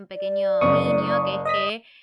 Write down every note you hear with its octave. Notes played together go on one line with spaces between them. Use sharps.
D5
F#1 C#6 D#6
D#5 D#6 B6